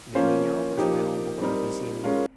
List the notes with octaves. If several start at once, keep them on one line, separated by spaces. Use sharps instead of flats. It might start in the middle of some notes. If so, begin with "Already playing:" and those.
F3 A#3 C#4 F4 C5
F3 A#3 D#4 G4
G3 C4 D#4 A#4
G#3 C#4 F4 A#4